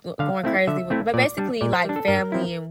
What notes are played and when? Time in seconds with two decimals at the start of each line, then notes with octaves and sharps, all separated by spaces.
0.19 D3 F5
0.44 A3 C4 E4
0.67 D3 E5
0.90 A3 C4 E4
1.14 A#2 D5
1.38 G3 D4
1.61 A#2 D5
1.73 C5
1.85 G3 D4
1.96 A4
2.08 G2 A#4
2.32 F3 C4 E4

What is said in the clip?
was going crazy but basically like family and